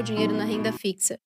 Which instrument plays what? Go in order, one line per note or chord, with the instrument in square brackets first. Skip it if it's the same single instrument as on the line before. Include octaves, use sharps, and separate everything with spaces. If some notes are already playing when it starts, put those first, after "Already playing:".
Already playing: [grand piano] A#2
[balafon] F#3 B3 D#4 G4
[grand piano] B2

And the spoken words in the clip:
o dinheiro na renda fixa.